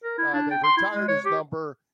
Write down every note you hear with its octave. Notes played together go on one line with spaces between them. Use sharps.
A#4
E4
D4
G5
C6
E4
G#3
C#5
G4